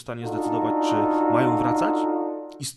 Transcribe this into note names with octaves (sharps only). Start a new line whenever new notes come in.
D4 D#4 F4 F#4 A4